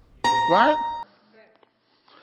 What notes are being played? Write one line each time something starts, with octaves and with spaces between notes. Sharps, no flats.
A#5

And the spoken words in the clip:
Right?